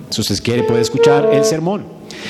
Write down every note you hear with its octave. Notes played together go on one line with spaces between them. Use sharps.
A4
A#4
A3